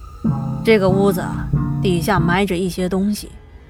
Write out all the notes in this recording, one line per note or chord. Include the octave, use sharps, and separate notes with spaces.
C3 E3 A3 D4
C3 E3 A3 D4
C#3 F3 A#3 D4
C#3 F3 A#3 D4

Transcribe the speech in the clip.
：“这个屋子底下埋着一些东西，